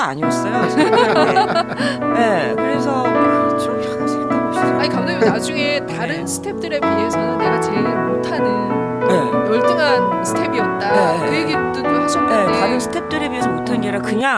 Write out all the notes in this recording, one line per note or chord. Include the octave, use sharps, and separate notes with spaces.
B2 E4
A3 F#4
A3 A4
B2 F#4
A3
B2
D4
A3 E4
A3
E4
B2
A3 E4
D4
E4
A3
A3
B2 D4
B2 E4
F#4
B2 E4
F#3
B2
B2
E3
F#2
A3
F#2 E4
E3 E4
A4
E3 F#4
B2 F#4
E4
F#4
A3 B4
B2 B4
B2 A4
A3 B4
B2 D5
B4
B3 D5
B4
F#3
E4
A2
E4
F#3 F#4
A2 B4
A2 A4
E2 F#4
E3 D4
E2 D4
E2 E4
A3
E2
B2 F#4
B2
A3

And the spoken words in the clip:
아니었어요. 때. 네, 그래서 그좀 생각 없이 살. 아니 감독님 나중에 다른 네. 스텝들에 비해서는 내가 제일 못하는 네. 열등한 스텝이었다 네, 그 네, 얘기도 하셨는데 네, 다른 스텝들에 비해서 못한 어. 게 아니라 그냥